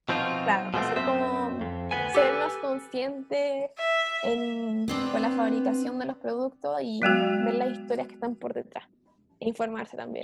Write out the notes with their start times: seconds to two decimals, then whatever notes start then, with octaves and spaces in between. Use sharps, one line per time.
0.09 B2 F3 C4 D#4 F4
0.74 B2 F3 A3 C4
0.96 F#2 C4 E5
1.61 F2
1.91 D2 D#3 B3 G#5
2.15 G4 A4 B4 G#5
3.78 E5
4.88 B3 C4 D4
7.02 F#3 G#3 B3 F#4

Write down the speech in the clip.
Claro, hacer como ser más consciente en, con la fabricación de los productos y ver las historias que están por detrás. E informarse también.